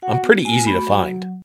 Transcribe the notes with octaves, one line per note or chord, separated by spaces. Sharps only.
F#4 F#5
B3
A3 G#5
F#4 B5
F#3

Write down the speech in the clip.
I'm pretty easy to find.